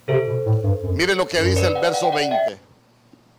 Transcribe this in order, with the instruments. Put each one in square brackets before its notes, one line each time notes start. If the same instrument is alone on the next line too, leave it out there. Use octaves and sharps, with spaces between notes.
[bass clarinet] C3 [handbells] A4 C5
[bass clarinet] B2
A2
G2
F#2
F#2
[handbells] B4 D5
D5 F#5
D5 F#5
G5
D5 F#5
E5 G5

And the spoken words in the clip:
Mire lo que dice el verso 20.